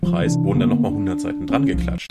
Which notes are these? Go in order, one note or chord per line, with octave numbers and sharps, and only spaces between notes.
F3
C3 E3 C4 D4
D3 A#3 B3
D4
C#4
C2 F3